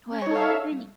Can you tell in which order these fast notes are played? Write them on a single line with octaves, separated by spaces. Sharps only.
C#5 D#4 A4 F5 E5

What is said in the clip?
那会啊，因为你嗯。